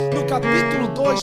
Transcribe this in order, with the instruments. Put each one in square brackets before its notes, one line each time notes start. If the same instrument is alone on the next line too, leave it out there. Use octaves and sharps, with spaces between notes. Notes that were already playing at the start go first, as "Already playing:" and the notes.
Already playing: [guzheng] C#3 C#4
E3
[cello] A#3 [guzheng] C#4
[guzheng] A3
G3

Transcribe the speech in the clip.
No capítulo 2